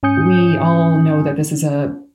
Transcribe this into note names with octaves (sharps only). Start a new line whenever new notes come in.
G#2 C#4 G#5 D#6 G6 C#7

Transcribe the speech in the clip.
we all know that this is a